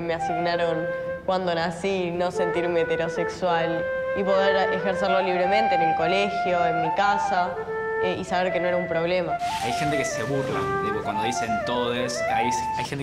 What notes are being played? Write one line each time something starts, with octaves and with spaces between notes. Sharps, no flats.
G5
F5
C5
A4
B4
B4
A4
B4
C5
A4
B4
C5
F5
A5
G5
F5
G5
F5
A5
G5
A5
G5
F5
C5
A4
A4
E5
D5
E5
F5
F5
A5
G5
F5
E5
D5
C5
G4
A4
F5
A5
G5
F5
F5
D5
B4
C5
C5
D5
E5
G5
A5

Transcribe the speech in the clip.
me asignaron cuando nací, no sentirme heterosexual y poder ejercerlo libremente en el colegio, en mi casa eh, y saber que no era un problema. Hay gente que se burla de cuando dicen todo es, hay, hay gente